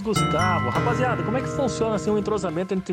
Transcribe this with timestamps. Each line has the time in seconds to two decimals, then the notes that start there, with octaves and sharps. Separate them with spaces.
0.16 D#2 D3 D#3 F3 F#5 E6 C7 F#7
0.39 G#2 C6 B6
0.75 E2 B2 D3 D#3 G#4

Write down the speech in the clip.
Gustavo. Rapaziada, como é que funciona assim o um entrosamento entre